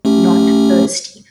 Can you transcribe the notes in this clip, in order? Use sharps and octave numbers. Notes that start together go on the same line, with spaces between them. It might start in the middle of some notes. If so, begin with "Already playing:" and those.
A3 C#4 G4